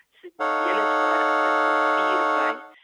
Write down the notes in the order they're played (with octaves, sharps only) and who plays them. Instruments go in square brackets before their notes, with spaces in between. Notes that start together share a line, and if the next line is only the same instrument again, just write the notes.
[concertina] D#4 A4 C#5 F5 F#5